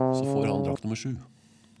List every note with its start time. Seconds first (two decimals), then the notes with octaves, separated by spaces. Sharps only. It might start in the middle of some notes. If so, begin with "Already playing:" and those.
Already playing: C3
0.24 C#3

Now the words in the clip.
så får han drakt nummer sju.